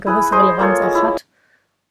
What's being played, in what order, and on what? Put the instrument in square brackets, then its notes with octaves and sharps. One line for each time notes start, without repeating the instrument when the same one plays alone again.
[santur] E4 G#4 B4
G#3 C5 C6 D#6
A#3 F4 A4 C#5
G#3
E4